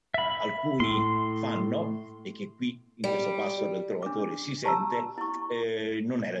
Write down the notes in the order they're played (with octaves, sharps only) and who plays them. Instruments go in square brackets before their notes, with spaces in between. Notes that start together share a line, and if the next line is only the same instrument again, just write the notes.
[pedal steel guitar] E5 B5
[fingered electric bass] A2 [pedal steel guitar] C6
[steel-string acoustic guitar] G3
[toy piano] D4 D6
G4 A5 A#5 E6
E4 C#6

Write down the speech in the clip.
alcuni fanno e che qui in questo passo del trovatore si sente, eh, non era